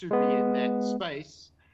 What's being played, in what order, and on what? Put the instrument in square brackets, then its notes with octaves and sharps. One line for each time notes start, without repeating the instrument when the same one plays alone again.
[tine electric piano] G#3 B3